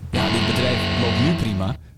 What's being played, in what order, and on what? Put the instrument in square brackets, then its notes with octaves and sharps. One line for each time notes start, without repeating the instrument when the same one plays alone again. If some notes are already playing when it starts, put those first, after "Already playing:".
[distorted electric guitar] F#2 E4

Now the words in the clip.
Ja, dit bedrijf loopt nu prima.